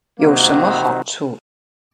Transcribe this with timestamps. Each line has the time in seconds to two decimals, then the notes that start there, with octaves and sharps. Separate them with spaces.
0.20 F2 C3 D#3 F#3 A#3